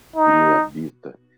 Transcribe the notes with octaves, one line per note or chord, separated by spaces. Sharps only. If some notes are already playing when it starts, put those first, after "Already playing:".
D#4